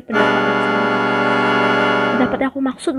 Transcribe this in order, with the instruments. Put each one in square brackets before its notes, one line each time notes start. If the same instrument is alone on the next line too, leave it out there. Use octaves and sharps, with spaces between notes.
[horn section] B2 G3 G#3 D4 C#5 F5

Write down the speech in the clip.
pendapat yang sama. Pendapat yang aku maksud